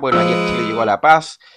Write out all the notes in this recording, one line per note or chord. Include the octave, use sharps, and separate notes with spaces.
F3 G#3 B4 E6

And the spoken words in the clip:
Bueno, ayer Chile llegó a La Paz,